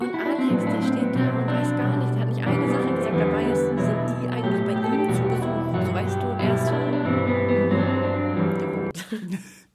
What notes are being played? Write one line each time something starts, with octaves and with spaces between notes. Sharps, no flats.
F#4
E4
D4
C4
A2 F#3 B3
E4
D4
C4
B3
B2 F#3 C4
D4
B2 G3
F#2 E3 G3 D4
B3
C4
A3
E2 D3 G3 B3
B3
B2 F#3 E4
A4
A2 F#3 G4
G4
A4
G4
E2 B2 G3 F#4
G4
F#4
E4
G2 F#3 F#4
G4
B2 G3 E4
E4
D4
D4
G2 E3 G3 C4
B3
B3
G2 F#3 C4
D4
C4
D4
F#2 E3 G3